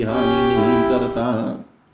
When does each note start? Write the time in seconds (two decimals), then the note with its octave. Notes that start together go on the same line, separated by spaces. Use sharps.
0.10 C#4 G4
0.55 E4